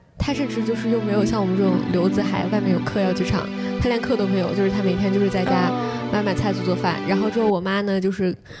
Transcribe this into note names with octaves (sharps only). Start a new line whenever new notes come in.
B2 A3 E4
B2 G3 B3 D4
G3 B3 G4 B4
B2 B3 G4 B4
B2 B3 D4 A4
G3 D4 G4 B4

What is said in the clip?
他甚至就是又没有像我们这种留子还外面有课要去上，他连课都没有，就是他每天就是在家哦买买菜做做饭。然后之后我妈呢，就是